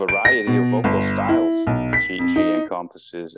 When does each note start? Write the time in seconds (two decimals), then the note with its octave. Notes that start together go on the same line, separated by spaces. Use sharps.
0.09 D7
0.25 A#6
0.47 B2
0.84 G1
1.29 E4
1.67 B1
1.93 B6
2.19 F2
2.36 D#4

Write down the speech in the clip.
variety of vocal styles she she encompasses